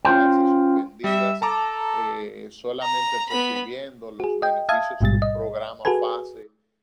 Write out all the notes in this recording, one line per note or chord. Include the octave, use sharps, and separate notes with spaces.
C#4 F4 C5 G5
G3 E5
A4 A5 A#5 D6
A#5
B3 B5
F#4 G#4
D#5 G5
E5 F5 A5 D#6 G#6
A1 G#2 B2 G3 A6
D#5
F#4 G#4 A4 B4 G#5